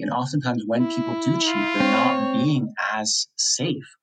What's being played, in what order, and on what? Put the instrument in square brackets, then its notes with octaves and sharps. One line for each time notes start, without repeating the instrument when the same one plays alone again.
[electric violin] E4
[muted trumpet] F4
[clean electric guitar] C4 [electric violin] C#5